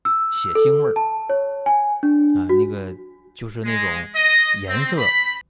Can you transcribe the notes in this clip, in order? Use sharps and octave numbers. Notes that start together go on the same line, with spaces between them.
E6
A4
A5
C#5
G#5
D4
F#4
G#3
D#5
C4
B5